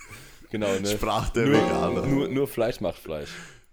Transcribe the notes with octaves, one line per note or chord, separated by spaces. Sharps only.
F3 A#3 B3 D#4 G4 C#5